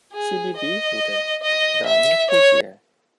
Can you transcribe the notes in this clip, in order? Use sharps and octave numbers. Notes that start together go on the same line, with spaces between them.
G#4
D#5
D#5
E5
C#5